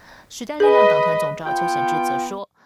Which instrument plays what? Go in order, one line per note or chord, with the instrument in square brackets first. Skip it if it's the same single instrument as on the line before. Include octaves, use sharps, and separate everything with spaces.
[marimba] G#4 G#5 [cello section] B4 D#5
[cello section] B3 [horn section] F4 G5